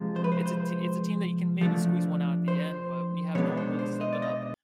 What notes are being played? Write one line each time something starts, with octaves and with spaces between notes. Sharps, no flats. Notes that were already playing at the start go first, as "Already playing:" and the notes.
Already playing: C3 F3 G#3
C5
B4
C5
C5
F3 A3 D4
C5
B2 G#3 B3 D4 C#5
C5
C5
D#5
D5
D#5